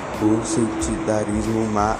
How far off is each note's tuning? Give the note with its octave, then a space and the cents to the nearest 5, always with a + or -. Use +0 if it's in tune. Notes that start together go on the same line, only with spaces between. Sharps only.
E4 -10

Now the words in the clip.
o sedentarismo, má